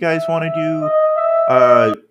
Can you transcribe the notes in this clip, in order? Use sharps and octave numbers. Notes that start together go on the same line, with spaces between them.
E5
D#5
E5
D#5